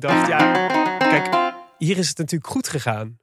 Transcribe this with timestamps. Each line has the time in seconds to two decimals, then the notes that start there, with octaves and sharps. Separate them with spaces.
0.08 F3 C4 D#4
0.24 A#2
0.39 F3 C4 D#4
0.55 F#3
0.70 C4 D#4
0.86 F#3
1.01 C4 D#4
1.16 F#3
1.32 C4 F4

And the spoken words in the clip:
dacht, ja, kijk, hier is het natuurlijk goed gegaan.